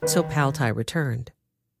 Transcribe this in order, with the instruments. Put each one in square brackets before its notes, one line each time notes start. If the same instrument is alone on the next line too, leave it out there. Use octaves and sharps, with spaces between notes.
[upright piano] D#3 [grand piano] B4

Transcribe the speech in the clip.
So Paltai returned.